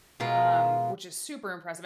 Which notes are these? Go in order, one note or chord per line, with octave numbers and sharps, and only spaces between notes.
B2 G#3 F4 A#4